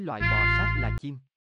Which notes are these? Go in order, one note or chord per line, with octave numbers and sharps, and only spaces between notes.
A1 F4